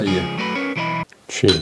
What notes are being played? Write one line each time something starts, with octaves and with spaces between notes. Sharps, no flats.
C#2 F3 G#4
F#3 A3 F#4 B4 C5 B5
C#4 A#4 B4 C#5
B1 E3 E4 C5 D#5 B5